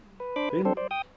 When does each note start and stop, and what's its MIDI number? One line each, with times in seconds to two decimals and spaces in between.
0.20 0.36 71
0.36 0.49 62
0.36 0.49 72
0.36 0.49 83
0.36 0.49 86
0.50 0.62 71
0.65 0.73 60
0.65 0.73 62
0.65 0.73 69
0.65 0.73 72
0.77 0.87 72
0.77 0.87 74
0.91 1.02 79
0.91 1.02 87